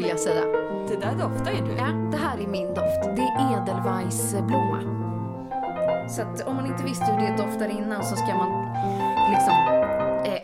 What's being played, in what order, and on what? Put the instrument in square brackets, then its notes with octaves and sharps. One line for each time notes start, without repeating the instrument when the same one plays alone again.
[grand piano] D#3 A4
D#3
A4
D#3
D#3 A#4
G3
C3
A2
C4
C4
A2
A2
A3
F3
F2
F3
F3 D5
F2
D#5
F2
G3 F5
A#3 A5
A#2 G5
A#3
A#2
A#3
A2
A#3
A2
G3 A5
A#3
A2
F3
C3
C4
C4 G5
F3 F5
D#5
C3 F5
A#2
F3
F3
A#2
F3
F3
A#2 G5
A3
C4
A3
C4
A3
A#2 F5
A#3 A5
G3 A5
A#2 A5
A#2
G5
G3
C4 A5
C2 A5
C3 G5
C3 A5
C4 D#5
C2 D#5
C3 D#5
C3